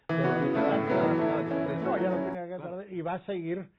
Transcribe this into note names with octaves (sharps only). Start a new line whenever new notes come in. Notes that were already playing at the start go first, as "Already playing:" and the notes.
E3
B3 F#4
C#3
A3 E4
A2
F#3 B3 E4
E3
A3 E4
E3
C#4 E4
E3
A3 F#4
F#3
C#4 E4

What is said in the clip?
Ya no tiene nada, nada, nada que perder. No, ya no tiene nada que perder y va a seguir